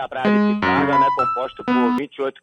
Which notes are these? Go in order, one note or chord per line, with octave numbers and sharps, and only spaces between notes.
G#3
F#2
C#3
B5
E6
B3